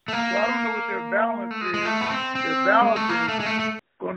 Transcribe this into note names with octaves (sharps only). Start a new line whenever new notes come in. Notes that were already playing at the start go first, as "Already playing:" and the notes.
A3
A#3
A3
G#3
G#3
A3
B3
C4
C4
G#3
A3
A#3
A3
G#3
A3
A3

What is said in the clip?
So I don't know what their balance is. Their balance is going